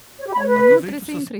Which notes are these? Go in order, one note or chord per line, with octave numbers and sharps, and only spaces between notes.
C#5
G4
B5
C#5
B4